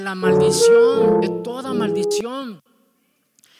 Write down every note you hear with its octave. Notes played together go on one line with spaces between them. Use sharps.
F2 D3 F#3 A4
A#4
A2 F3 G#3 A4
G#2 E3 G3 G#4